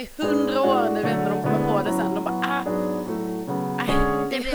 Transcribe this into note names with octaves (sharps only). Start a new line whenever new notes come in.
G#2 G#3 D4 G#4 B4
A2 G#3 D4 F#4
D3 F#3 A3
D2 D3 G#3 B3 E4
A2 F#3 C#4 E4
A2 F#3 B3 F#4
G#2 F#3 B3 D4 G#4
A2 F#3 A3
C#3 F#3 B3
D3 G#3 C#4 G#4 C#5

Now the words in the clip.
är hundra år, du vet när de kommer på det sen, de bara ah! Nej, det, är